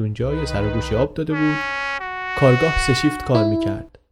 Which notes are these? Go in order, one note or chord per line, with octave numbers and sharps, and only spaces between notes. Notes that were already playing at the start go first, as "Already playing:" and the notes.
C2 D#3 D#4 B4
C#4
F#4
E4